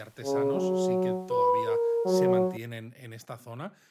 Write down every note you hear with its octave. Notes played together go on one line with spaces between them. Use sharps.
C#3
F#3
B4
A#4
F#3